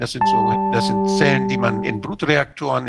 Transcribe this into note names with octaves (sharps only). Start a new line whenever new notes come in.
G3 A5